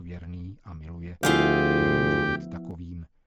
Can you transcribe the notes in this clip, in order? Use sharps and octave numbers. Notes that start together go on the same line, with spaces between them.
D2 F3 B3 E4 F4 G4 G#4 F5